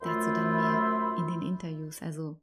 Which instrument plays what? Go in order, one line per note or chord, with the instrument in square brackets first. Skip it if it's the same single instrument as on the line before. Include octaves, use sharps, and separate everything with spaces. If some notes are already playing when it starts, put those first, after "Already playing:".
[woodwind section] F#2 A3 F4 C5 E5 B5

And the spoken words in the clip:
dazu dann mehr in den Interviews. Also